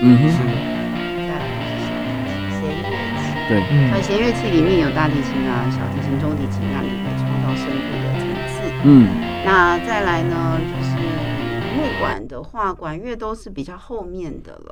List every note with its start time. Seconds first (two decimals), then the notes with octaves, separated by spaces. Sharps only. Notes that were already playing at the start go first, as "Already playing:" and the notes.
Already playing: F4
0.09 A#3
0.30 C3
0.48 F4
0.52 A#3 D4
0.74 F3
0.95 F3 F4
1.18 F3
1.39 A#2 G4
1.60 A#3 D4
1.77 F4
1.82 A#3 D4
2.04 A#2 C4
2.26 G2 D4
2.48 G3
2.70 G2 G4
2.84 G4
2.92 A#3 A#4
3.13 D3 G4
3.35 D3 A#4
3.57 F2 A#4
3.79 D3 C4
4.00 A#3 D4
4.23 C3 F4
4.44 C3 C4
4.65 C3 D4
4.88 C3 C4
5.09 A#3
5.30 G3
5.53 C3
5.74 G2
5.96 D3
6.17 G2
6.40 G2
6.61 G3
6.83 G3
7.05 C3
7.27 G3
7.48 G3 C4
7.70 A#3 D4
7.91 C3 G4
8.14 G3 F4
8.35 C3 G4
8.58 C3
8.80 F3
9.00 A#3
9.22 F2 F4
9.44 F3
9.67 C4
9.87 F2
10.10 C3
10.31 C3
10.52 F3
10.74 C3
10.97 A#2 D4
11.18 A#2 D4
11.39 A#2 F4
11.61 F3 G4
11.83 G2 A#4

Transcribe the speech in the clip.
嗯哼。是。再来就是小提琴，弦乐器。对，嗯像弦乐器里面有大提琴啊、小提琴、中提琴，那你会创造声部的层次。嗯，那再来呢，就是木管的话，管乐都是比较后面的了。